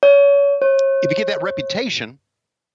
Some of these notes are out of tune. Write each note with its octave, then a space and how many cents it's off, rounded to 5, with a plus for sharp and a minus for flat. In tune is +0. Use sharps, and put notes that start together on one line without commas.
C#5 +30
C#5 -40